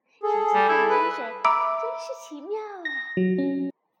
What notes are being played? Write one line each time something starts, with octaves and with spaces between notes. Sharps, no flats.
G#4 A4
G3
E4
B4
E5 A#5 B5 D6 E6 D7
A#6
F#3
C#4